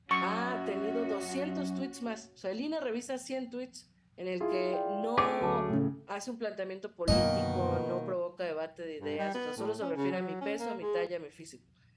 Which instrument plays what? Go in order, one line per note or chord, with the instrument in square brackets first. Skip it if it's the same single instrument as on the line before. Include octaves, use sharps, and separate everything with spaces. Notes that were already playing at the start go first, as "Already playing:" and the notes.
[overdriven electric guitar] F#2 [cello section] C#4 F#4 [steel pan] C#6
[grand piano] E4 F4 G#4
[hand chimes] D5 G5
[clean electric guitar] A3 C#4 G#4 [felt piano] D6
[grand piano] D2 F#3 A5 [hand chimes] A4
[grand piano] A2 C#3
[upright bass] F#2 D3 [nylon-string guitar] B2 D#3 A#3 [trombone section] B3 [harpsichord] D#5
[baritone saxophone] G2
G3
B3
A2
C#4
C#3
F#3
C#4
A#3
G#3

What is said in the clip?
ha tenido 200 tweets más, o sea, el INE revisa 100 tweets en el que no hace un planteamiento político, no provoca debate de ideas, o sea, solo se refiere a mi peso, a mi talla, a mi físico.